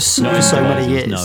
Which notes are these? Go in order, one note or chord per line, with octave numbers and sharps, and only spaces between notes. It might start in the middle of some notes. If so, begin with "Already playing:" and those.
F3 C#4 C5 G5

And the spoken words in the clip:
for, not in so many years.